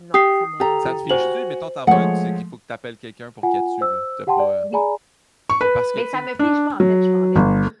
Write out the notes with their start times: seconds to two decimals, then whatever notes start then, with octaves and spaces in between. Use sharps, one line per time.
0.14 G4 D#6 C7
0.60 G4 A4 A#5
1.09 F#4 C5 G#5 F#7
1.87 F3 G#3 A3 C#5 F#5
3.43 F4 F#5 G#5
3.81 C5 E6
4.27 G4 F#5 G5 A5 C6
4.39 D5
4.73 G#4 D5 G#5 A#5 B5
5.50 C#6
5.61 B4
6.39 D4
6.80 F#3
7.36 G1